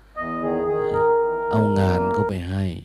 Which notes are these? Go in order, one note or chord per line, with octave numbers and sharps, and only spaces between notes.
E2 D#5
D#3 G#4
D#3 G#4
D#3 A#4
E2
E2
E2
A#3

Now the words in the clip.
นะเอางานเข้าไปให้